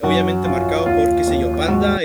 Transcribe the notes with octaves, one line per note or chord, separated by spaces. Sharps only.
F#2 F#4
F3 F4
D#2 F4
D#2
G#2 F#4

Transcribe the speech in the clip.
obviamente marcados por, qué sé yo, Panda,